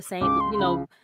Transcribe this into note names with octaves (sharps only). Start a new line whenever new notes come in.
C#2 D6
C6
C6
C#3 F3 B5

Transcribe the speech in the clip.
saint you know